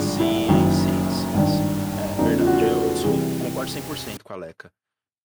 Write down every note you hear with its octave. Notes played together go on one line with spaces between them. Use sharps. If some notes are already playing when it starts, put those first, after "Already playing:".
Already playing: G#1 G2 D3 F3 G#3
E4
F#1 F#2 D#3
G#1 G2 D#3
E2 C#3 F3 A3 D#4
F4
F#4
F4
A4
A4
C3 E3 G3 G#4